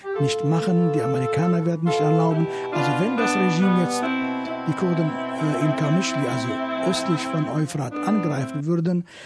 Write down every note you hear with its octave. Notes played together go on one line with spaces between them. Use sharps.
G4
A2 F4 A4
E3
E3
A2
A2
E3
B2 F4 A4
B2
E4 G4
B2
B2 D4 F4
B2
B3 D4
B2
B2 G3 B3
B2
C4 E4
B2
B2 C4 E4
B2
B2
A2
F3
F3
A2
A2
F3
A2
F3
F3
A2 B3 D4
A2
C4 E4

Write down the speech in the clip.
nicht machen, die Amerikaner werden nicht erlauben. Also wenn das Regime jetzt die Kurden äh, in Kamischli, also östlich von Euphrat angreifen würden,